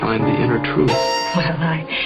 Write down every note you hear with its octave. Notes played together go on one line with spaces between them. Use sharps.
C#3 D4
A#4 C5 E5 A#5